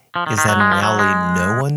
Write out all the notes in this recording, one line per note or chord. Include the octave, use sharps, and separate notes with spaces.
F3
D#3
D#3
F#3
G#3
F3
F#3
G#3